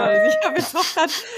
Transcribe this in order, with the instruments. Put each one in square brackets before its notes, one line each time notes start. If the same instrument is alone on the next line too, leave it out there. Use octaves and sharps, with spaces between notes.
[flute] D#5